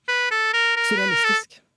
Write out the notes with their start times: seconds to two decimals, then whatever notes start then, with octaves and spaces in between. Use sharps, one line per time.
0.08 B4
0.31 A4
0.54 A#4
0.77 A#4
0.99 B4
1.11 A#4
1.24 A4